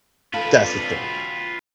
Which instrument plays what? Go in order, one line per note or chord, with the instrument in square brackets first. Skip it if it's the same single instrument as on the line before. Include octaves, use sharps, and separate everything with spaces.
[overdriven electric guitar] F4 B4 [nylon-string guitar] A4 F5
[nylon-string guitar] G3 C4 D4
F#4 G5